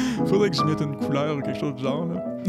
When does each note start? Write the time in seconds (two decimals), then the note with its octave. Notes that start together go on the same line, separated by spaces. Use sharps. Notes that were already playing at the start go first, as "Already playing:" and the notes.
Already playing: D2 C#3
0.17 C#3 E3 B3
0.58 G#2 D6
1.00 G#3 B3
1.42 G#2 E5
1.84 G#3 B3
2.16 E5
2.25 B2 D5